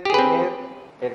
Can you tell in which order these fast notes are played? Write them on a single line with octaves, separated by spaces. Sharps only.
G4 G#4 B4 C4